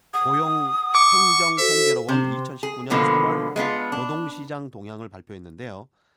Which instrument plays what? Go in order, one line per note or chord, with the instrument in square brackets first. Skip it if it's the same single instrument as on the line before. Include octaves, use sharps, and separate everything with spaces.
[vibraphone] F#5 [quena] D#6
[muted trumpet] C#6 [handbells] D6
[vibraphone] F#4 A4 C5 [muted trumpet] E5
[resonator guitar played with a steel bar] C3 C5
G#4
B2 D3 F3 G#3 A#3 B3
G#3 B3 D4 F4
D4